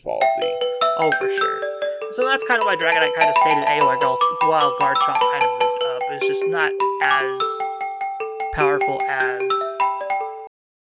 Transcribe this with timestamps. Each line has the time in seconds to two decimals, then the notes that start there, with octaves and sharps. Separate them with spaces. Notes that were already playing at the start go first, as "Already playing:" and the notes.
0.21 E5 G5
0.42 B4
0.61 B4
0.81 E5 E6
1.02 G5
1.12 G6
1.21 G4
1.38 G6
1.41 A4 E6
1.62 D5
1.82 D5
2.02 A4
2.22 A4
2.42 A4
2.61 B4 B5
2.81 B4
2.92 A5
3.01 B4
3.21 E5 A5
3.36 B5
3.41 G5
3.51 A5
3.62 E5 A5
3.81 B4 B5
4.01 B4 B5
4.21 B4 D6
4.41 G5 B5
4.61 B4 D6
4.81 G5 B5
4.95 E6
5.01 G5 D6
5.15 A5
5.21 B4 B5
5.41 B4 A5
5.60 B4 A5
5.81 B4
6.01 G5
6.21 G4
6.42 G4
6.60 G4
6.80 G4 B5
7.01 G5
7.11 D6
7.21 G4
7.40 A4 E6
7.60 G5
7.81 G5
8.01 G5
8.20 A4
8.40 G5
8.60 G4
8.81 G5
9.00 G5
9.20 G4 G6
9.40 G4
9.50 E6
9.61 E5
9.80 G5 B5
10.01 D5
10.10 G5
10.21 A4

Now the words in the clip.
policy. Oh, for sure. So that's kind of why Dragonite kind of stayed at A while Gar- while Garchomp kind of moved up. It's just not as powerful as